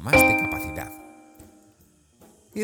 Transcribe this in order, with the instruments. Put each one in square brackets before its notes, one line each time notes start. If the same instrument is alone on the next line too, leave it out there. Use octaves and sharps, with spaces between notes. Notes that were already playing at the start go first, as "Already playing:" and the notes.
[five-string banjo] C4 D#4 C5 [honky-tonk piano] D7